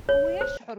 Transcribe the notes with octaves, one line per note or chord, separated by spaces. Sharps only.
C#5
C5